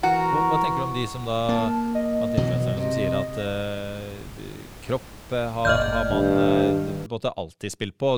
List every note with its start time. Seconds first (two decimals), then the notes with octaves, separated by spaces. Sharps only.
0.03 E3 F#4 A#4 F#5
1.49 A#3 A5
1.95 D#5
2.37 B2 E3 F#3
2.77 C3
5.65 F#1 A#2 D5 D#5 F6 G6
6.10 G2 D#3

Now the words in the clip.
Og Hva tenker du om de som da blant influenserne som sier at eh, kropp har, har, man uh, alltid spilt på.